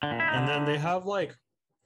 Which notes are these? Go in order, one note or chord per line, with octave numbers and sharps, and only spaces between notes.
D3
A#2
E4
D#4
D3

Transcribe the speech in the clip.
Mhm. and then they have like